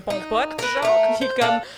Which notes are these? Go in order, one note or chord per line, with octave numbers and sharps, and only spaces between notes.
D#4
A#4 B4
A3 A#4
C5
D4 A4 F5